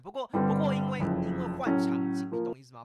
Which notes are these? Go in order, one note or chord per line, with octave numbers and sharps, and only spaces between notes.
G1 G2 D3 G3 C4
F#1 F2 C#3
A2 F#3 A3 C#4
F3 A#3